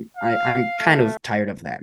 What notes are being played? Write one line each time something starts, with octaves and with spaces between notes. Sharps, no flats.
F5
A3